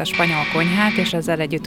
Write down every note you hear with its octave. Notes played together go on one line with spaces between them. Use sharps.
F#3 G4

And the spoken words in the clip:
a spanyol konyhát, és ezzel együtt